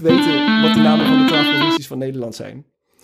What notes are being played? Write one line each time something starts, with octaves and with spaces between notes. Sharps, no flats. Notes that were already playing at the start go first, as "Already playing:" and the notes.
C4
D4
A3
A3
D4
C4
E4
D4
E4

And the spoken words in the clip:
weten wat de namen van de twaalf provincies van Nederland zijn.